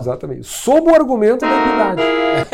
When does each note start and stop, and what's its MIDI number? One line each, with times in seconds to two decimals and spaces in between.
1.42 1.87 57
1.42 1.87 58
1.42 1.87 60
1.42 1.87 63
1.42 1.87 66
1.42 1.87 70
1.96 2.41 64
1.96 2.41 65
1.96 2.41 68
1.96 2.41 70
1.96 2.41 76
1.96 2.41 77